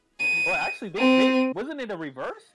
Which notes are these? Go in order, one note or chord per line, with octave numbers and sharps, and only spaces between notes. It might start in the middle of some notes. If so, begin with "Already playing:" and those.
D#7
C4 D#7